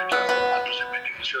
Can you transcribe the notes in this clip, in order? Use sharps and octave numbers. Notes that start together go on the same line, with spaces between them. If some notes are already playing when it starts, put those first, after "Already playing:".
Already playing: F#3
B3
B3